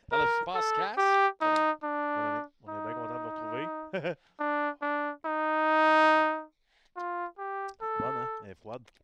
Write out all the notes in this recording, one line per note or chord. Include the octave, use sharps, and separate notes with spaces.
A#4
A4
G4
D#4
D4
D#4
D4
D4
D#4
F4
G4
A4